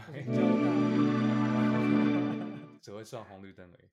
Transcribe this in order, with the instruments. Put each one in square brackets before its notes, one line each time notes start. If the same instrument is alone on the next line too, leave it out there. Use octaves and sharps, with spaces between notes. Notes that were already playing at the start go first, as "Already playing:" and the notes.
[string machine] B2 A3 D4 D6